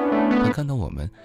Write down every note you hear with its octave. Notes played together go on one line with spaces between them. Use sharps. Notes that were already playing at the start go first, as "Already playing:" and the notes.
Already playing: B3 C#4 D4 E4
A3
B3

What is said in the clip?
他看到我们，